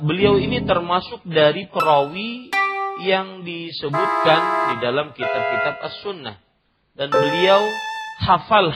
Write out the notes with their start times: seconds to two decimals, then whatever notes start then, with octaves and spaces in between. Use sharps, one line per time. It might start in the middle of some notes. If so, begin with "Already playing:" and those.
0.21 E1 C3
1.80 E6
2.53 G4
3.93 E4 F4 G#4 E5
5.21 G#4 B4 E5 F5
7.12 A4 C5 A5 E6